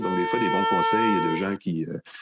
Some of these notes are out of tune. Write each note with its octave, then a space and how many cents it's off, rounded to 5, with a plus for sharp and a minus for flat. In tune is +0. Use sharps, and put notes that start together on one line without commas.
A4 +40